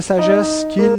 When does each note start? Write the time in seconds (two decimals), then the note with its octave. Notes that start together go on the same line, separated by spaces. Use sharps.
0.19 D#4
0.79 A#3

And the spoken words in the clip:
sagesse, qu'il